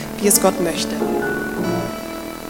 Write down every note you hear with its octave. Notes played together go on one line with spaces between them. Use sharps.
A#3 C4
C#5
G#3 A#3 C4 F4 G#4
F#4 F#6
A#1 F#3 G3 F4